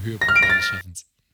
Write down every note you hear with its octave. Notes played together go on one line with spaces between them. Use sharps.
A#6
F6
D7
A#6
A6